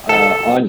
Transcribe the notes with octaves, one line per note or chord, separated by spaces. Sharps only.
A4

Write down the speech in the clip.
uh, on